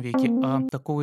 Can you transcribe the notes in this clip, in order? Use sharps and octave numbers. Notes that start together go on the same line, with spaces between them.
C4
A#3
C4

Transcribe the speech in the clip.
веке, а такого